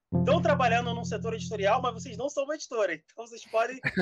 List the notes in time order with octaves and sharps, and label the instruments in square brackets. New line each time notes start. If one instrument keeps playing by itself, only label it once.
[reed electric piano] F#2 C3 F3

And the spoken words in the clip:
estão trabalhando num setor editorial, mas vocês não são uma editora, então vocês podem